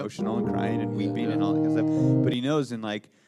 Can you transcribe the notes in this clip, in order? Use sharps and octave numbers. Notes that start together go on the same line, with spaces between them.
A#2 G3
G#3
G2 A#2 A#3
G2
G2
D#3
C3 C4